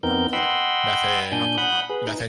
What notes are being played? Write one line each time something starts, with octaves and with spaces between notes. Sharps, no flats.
F2 B3 C4 D#4 A#4 G6
D#5 F#5 G5 B5 C6 E6
A#2 D4 G#5 G6
F#5 B5 D#6 F#6 G6
G#4 B4
D#4